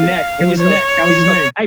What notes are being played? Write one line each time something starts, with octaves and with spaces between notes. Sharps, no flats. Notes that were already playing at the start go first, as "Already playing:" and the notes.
Already playing: F5
C#5